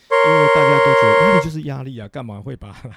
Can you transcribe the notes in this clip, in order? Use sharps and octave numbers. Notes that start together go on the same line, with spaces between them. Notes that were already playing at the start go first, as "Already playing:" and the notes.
A#4 C#5 C6